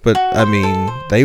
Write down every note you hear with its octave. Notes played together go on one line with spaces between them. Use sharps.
F#4
C5
A4
C5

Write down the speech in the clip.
but I mean, they